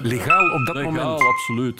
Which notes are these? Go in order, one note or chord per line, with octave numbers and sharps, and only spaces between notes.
E6
D#6
C6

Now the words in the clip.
Legaal op dat legaal, moment? absoluut.